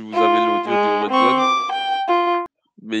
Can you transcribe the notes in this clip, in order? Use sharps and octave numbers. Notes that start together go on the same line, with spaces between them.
F4
G#3
C4 C#6
D6
G5
F4